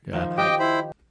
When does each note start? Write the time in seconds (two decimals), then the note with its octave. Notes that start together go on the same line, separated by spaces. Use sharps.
0.13 D#3 F3 D#4
0.38 G4 D#5 G5 D6
0.59 E4 C5 B5